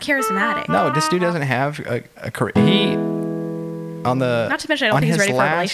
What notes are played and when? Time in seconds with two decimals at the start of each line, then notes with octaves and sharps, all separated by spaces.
0.19 A4
0.40 D4
0.69 D4
0.93 D#4
1.20 A3
2.55 E3 G#3 B3 E4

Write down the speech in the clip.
charismatic. No, this dude doesn't have a, a career. He on the Not to mention, I don't on think he's his ready for a last,